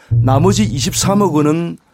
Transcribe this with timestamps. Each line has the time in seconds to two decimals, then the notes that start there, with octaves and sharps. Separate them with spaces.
0.11 D1 G#1 A#2
1.03 C3 E3 F#3 C#4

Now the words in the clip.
나머지 23억 원은